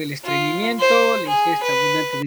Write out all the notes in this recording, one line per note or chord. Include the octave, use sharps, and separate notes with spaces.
F4
C5
G#4
B4